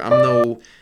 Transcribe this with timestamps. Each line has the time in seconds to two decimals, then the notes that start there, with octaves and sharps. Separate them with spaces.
0.11 D5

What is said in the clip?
I'm no